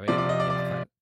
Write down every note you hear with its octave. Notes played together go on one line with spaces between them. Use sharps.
C3 F3 D5
D5
D#5
D5
D5